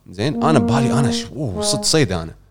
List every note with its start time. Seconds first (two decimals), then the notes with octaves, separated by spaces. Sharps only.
0.34 A#3
1.55 G#3